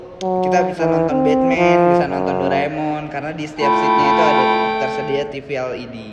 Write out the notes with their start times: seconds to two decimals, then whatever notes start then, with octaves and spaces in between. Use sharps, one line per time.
0.22 F#3
0.78 E3
1.11 C4
1.57 F3
2.09 F#2
3.59 A3 E4 F4 G5 B5